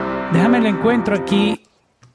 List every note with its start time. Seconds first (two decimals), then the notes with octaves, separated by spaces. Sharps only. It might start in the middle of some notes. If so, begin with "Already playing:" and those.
Already playing: C2 C3 G3 C4 E4
0.35 C2 C3 G3 C4
0.80 F2 C3 F3
1.28 G2 F3 A#3 F4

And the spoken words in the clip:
Déjame el encuentro aquí.